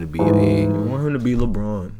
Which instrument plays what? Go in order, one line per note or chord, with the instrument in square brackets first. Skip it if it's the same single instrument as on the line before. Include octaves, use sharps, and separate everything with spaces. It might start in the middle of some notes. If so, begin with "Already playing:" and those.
[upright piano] G#2 E3 G3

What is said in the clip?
to be a. They want him to be LeBron.